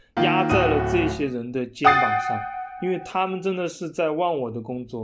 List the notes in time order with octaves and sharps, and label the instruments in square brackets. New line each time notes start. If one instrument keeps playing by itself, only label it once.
[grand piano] D#3 A#3 F4
D1 A2 F#4 D#6 D#7
[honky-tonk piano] F#5 G5 D#6 A6 C7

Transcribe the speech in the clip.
压在了这些人的肩膀上，因为他们真的是在忘我的工作。